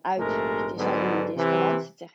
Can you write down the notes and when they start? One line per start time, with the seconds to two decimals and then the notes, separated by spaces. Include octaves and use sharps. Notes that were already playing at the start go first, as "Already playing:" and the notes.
0.18 A#1 G#2 C3 G#3 A3 A#4
0.77 G#2 D3 F#3 G#3 B3
1.37 C3 E3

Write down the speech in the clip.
uit, het is al in een disbalans, dat zeg